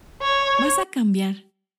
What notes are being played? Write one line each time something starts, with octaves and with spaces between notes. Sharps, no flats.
C#5